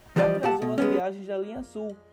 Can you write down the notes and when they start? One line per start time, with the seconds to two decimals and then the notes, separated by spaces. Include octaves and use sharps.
0.16 E3 F3 G3 B4 D5 D#5
0.43 A#2 G4 F#5 A5
0.62 B2
0.78 G#3 B3 C#4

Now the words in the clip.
atrasou as viagens da linha Sul,